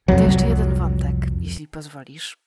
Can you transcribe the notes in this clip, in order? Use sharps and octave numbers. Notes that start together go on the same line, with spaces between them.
C2 F2 F#3